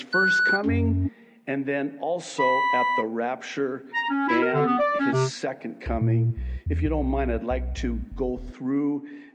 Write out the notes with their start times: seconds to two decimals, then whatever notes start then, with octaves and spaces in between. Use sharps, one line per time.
0.13 F#6
0.66 F#2
2.39 B5
3.94 A#5
4.10 C#4
4.28 E4
4.42 A#4
4.54 D3
4.66 B3
4.78 D5
4.99 C#4
5.12 C3
5.86 C2
6.01 A#2
6.37 B1
6.66 E2
6.86 B1
7.50 B1
7.77 A#1
8.11 F#1
8.37 D#1